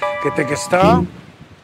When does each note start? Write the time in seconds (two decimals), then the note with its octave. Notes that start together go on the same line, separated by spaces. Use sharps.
0.02 D5 G#5 B5 D6
0.82 F2 D3 F3 F#3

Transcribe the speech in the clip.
que, te, que está